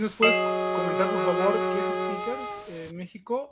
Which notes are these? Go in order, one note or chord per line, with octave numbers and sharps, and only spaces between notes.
F#3 G#4 D#5 D#6 C7 E7 F#7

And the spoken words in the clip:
¿nos puedes comentar, por favor, qué es Speakers eh, México